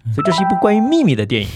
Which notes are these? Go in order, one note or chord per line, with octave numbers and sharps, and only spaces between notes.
E6
E5
B5
G5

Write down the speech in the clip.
所以这是一部关于秘密的电影